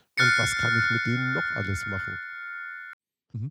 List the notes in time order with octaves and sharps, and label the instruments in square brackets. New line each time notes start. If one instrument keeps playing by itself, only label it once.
[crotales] F6 F#6 A6 C7 C#7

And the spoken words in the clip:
Und was kann ich mit denen noch alles machen? Mhm.